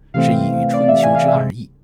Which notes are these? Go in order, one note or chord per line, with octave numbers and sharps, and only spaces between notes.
C3 E3 A3 C4 F5
D5
E5
G#5
F5
E5
C3 G#3